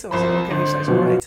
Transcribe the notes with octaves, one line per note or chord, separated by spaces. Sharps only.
C2 F3 C5 B5
G#1 D3 C5
B2 F3 F#3 F4